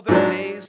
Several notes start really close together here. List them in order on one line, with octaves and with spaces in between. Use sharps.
G#2 F#3 D4